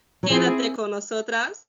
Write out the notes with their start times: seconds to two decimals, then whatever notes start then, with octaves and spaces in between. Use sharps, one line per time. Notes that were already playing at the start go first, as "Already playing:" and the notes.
0.23 F#3
0.30 F3 C4 E4 G#4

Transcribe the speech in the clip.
quédate con nosotras.